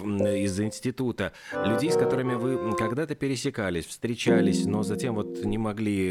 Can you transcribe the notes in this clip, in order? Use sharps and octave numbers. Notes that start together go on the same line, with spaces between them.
C5
G2 D3 C4 D4 B4 D5
B2 D#3 F#3 A#4
A#2 F#4 A4
F4 C5
F3 G3 C4 F4 A#4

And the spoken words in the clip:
из института, людей, с которыми вы когда-то пересекались, встречались, но затем вот не могли,